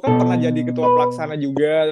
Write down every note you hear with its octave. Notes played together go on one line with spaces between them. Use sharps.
B2 A4
B4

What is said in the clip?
kan pernah jadi ketua pelaksana juga